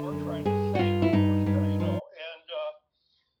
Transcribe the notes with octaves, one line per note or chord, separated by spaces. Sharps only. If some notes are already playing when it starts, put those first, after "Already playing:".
Already playing: D3
F#2
G2 G#4
F#4
G2 F4
E4
G2 D#4
G2
F3